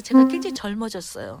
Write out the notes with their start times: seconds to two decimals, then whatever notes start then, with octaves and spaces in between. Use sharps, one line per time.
0.13 C4